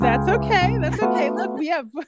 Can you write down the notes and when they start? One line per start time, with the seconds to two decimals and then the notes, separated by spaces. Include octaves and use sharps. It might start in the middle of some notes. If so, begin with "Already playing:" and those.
0.01 C#2 F4 G#4 G5
0.62 C2
1.02 A3 B3 F4 F#4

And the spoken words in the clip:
that's okay. That's okay. Look, we have